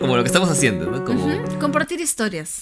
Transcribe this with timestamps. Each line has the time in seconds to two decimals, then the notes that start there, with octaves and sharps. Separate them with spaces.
0.01 F#3
0.29 F#3
0.58 F#3
0.87 F#4
1.16 D3
1.44 F#3